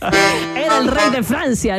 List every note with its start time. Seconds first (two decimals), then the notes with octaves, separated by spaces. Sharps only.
0.12 E3 G3 G4
0.68 A3 A4
0.97 G#3 G#4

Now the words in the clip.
era el rey de Francia.